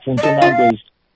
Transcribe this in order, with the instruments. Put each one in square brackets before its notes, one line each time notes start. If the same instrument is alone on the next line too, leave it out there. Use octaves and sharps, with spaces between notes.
[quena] D5
[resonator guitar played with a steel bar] A4 [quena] D#5
[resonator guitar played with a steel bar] F4
[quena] F5